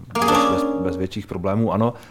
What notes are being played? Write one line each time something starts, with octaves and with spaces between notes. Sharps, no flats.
A#3
G#4
D4
C#4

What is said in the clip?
bez, bez, bez větších problémů, ano,